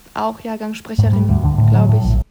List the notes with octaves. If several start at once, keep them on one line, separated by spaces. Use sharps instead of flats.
G#2
G3
D2
D3
A2
F#3
A2
A#1